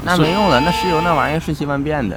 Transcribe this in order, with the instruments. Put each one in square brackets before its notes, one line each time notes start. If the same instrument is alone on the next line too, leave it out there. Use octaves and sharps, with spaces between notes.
[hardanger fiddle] A#3 A4